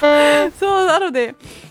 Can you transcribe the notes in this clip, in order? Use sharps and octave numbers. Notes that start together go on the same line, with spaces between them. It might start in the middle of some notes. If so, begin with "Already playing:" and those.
D4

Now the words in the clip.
そうなので